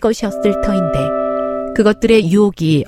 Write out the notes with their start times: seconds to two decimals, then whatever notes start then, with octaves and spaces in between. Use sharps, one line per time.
0.23 C4 G4 D5 E5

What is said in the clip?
것이었을 터인데 그것들의 유혹이